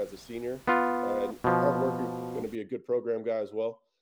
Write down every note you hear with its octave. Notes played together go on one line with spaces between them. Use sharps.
B3 F4
B2 F3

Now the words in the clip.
as a senior. Uh, and hard working, going to be a good program guy as well.